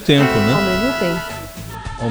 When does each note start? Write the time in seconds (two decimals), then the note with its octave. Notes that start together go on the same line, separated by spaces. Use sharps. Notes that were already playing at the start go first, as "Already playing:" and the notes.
0.18 A3 C4 F#4 E5 B5 F6 F#6